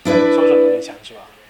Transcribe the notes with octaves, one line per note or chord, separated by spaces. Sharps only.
D4 E4 B4 D5